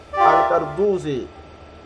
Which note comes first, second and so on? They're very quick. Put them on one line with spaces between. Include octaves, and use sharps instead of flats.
D5 G4 F4 A#4 E5